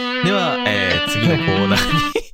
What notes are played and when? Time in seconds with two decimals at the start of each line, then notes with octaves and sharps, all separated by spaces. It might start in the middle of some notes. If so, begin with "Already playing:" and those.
Already playing: B3
0.74 B3
0.91 D4
1.07 D4
1.23 E4
1.40 E3
1.56 G3
1.72 B3
1.89 D4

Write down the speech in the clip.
では、えー、 次のコーナーに、